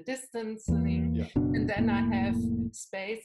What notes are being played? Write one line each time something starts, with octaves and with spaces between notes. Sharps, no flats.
E2 E3 A#3
F#1 B2 D4
F1 A2 A#3